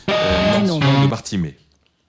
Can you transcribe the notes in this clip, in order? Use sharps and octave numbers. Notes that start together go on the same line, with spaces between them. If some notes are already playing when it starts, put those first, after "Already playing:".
G3 D#5
C#3